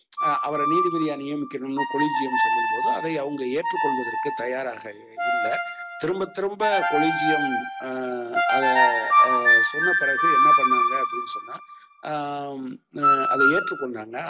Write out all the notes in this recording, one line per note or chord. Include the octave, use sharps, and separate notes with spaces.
D6
D6
A#5
A#5
A5
A5
A#5
A5
F5
A5
G5
F5
G5
F5
G5
A5
A#5
D6
A6
G6
A6
G6
D6
E6
F6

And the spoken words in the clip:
அவரை நீதிபதியா நியமிக்கணும்னு கொலிஜியம் சொல்லும் போது அதை அவங்க ஏற்றுக்கொள்வதற்கு தயாராக இல்லை. திரும்ப திரும்ப கொலிஜியம் அதை சொன்ன பிறகு என்ன பண்ணாங்க அப்படின்னு சொன்னா அதை ஏற்றுக்கொண்டாங்க.